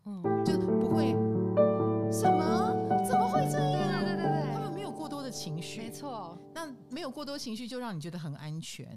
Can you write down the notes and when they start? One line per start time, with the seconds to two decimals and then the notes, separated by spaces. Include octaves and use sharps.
0.24 A2 G4
0.47 F#3
0.68 A3
0.91 A2
1.13 A2
1.35 F#3
1.57 A3 D5
1.80 A2
2.02 A2
2.24 F#3 F#5
2.46 A3
2.68 A2
2.90 G3 F#5
3.12 G3 F#5
3.34 D3 F#5
3.57 D3
3.79 G3
4.01 G3
4.23 D3 G5